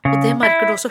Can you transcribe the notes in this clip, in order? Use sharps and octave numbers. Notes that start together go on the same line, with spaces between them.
C#3
E4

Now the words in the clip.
Og det merker du også.